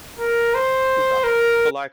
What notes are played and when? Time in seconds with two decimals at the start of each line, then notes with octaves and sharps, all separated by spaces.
0.19 A#4
0.55 C5
1.24 A#4